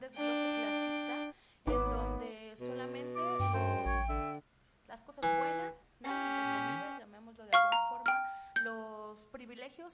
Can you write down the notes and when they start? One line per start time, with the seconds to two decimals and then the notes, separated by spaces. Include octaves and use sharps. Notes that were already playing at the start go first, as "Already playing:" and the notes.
0.17 D4 G5
1.67 G#1 B3 D#4 B4 C#5 D6
2.60 B2
3.15 D6
3.40 G2 G5
3.54 F#2 C5
3.86 A1 C#5
4.09 D3 E5
5.23 E3
6.04 C#4 G4
7.53 F5 C#6 F6
7.72 A#5
8.06 G5 F6
8.56 G6